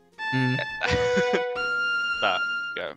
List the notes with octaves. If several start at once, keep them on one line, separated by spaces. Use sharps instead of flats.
A5
B4 F#5
F6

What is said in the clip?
mm, että mutta,